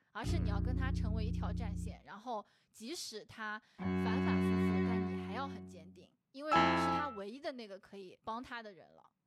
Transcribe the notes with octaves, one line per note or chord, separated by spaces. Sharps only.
A#1 F2
F#2 F#4
F2 E4 G#5 E6